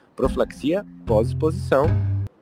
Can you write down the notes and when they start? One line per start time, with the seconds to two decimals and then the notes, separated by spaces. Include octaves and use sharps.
0.25 F3 C4
1.07 F2 C3
1.84 G2 D4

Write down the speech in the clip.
profilaxia pós-exposição,